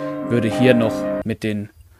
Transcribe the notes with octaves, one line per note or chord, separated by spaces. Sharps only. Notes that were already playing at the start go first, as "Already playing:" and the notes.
Already playing: D3 C5 D#5
G3 C4
D3 D#5 G5
G3 C4
D#5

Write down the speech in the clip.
würde hier noch mit den